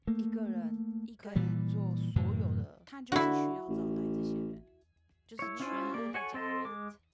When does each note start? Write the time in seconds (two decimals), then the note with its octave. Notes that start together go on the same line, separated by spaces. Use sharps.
0.07 A3 A#3
1.35 A#2 E3 G3
2.16 F#2 A2 C3 E3
3.12 D3 E4 F#4
3.69 A1
5.39 E4 C#5
5.60 C#4 E4 F4 C5 G#5
5.94 A#3 D5
6.14 F#4 C#5 G#5
6.34 C4 A4 D#5 A5 C6
6.65 G#3 D6